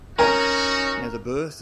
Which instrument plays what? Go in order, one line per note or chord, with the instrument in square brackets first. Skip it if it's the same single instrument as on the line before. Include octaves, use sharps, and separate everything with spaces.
[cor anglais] C#4 [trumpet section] D#4 F#4 [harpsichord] A#4 [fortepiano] C#5 G#5